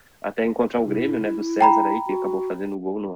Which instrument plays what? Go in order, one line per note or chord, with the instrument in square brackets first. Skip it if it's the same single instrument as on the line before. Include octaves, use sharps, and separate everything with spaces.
[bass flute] E4
[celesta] G5 A#5 B5
[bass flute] F#4